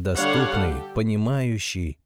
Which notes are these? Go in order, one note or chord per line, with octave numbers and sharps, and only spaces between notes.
D3 G3 D4 C#5 F5 F#5
G4 A4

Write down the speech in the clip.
доступный, понимающий